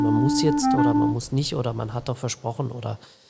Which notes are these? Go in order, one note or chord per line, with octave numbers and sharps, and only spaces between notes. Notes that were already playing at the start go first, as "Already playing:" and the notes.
Already playing: D4
D4
C4
D4
D4